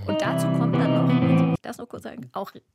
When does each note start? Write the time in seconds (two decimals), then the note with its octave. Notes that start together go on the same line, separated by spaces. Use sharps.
0.09 D#4
0.24 C3 E3 G3 E4
0.73 C3 E3 B3
0.85 D#4
1.10 B3
1.21 A2 E3 B3 C4